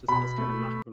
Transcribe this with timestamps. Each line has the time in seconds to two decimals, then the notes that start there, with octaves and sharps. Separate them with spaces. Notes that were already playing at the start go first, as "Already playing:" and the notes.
0.08 B2 B5
0.38 A3